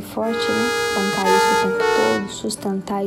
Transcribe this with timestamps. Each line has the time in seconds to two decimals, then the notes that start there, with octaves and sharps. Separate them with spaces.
0.24 G#4 A#4
1.24 G#4 A#4 A5
1.80 F#4 A4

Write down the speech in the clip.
forte, né? Bancar isso o tempo todo, sustentar